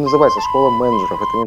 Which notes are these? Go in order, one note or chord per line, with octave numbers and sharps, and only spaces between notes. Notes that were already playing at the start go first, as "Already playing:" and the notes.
C6
A5
B5
B5
C6
B5
C6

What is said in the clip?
называется школа менеджеров. Это не